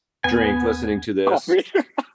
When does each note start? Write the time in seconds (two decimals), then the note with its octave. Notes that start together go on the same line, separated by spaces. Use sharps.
0.24 D#2 B3 G#5